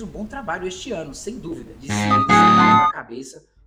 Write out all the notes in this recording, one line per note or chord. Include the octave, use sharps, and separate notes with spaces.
G#2
D#6
A2 F#3 G#4 F#5 G#5 D#6
F#5 A5 C6